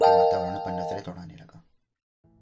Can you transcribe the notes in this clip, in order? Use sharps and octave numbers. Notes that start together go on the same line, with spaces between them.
A#4 D#5 F5 G5 A5